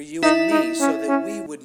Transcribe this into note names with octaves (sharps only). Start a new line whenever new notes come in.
D#4 E4 E5
D#4
C#4
C#4